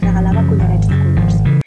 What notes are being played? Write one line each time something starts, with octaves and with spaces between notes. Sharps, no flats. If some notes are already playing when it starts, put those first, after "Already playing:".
G#1 F3
F#2 C#3
G#1
F#2 C#3
G#1 F3
C#3 E3